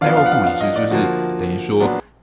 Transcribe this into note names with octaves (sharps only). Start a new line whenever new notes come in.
F3 B3 D4 F5
F5
F#5
F5
F5
D#5
D5
D3 F3 A#3 F#4
A#2 F#3 B3 D4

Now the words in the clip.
那位护理师就是等于说